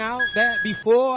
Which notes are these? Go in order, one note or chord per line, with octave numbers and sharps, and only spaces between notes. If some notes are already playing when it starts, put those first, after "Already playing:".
G#6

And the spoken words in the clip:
out that before